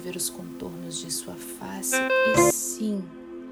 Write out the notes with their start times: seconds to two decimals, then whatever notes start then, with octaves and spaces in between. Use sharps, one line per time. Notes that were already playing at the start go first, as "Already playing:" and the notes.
1.92 C4
2.10 C5
2.34 D2 F4